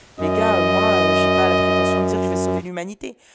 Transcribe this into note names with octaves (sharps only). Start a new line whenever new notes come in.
F#2 D#5